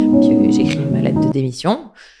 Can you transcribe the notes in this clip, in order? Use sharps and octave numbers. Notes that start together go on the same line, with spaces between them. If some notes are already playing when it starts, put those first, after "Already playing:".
Already playing: G#3 B3 D#4
B2 C#4
G#3
D#3
F#3 A3
D#3 D#4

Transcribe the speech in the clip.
Puis euh, j'écris ma lettre de démission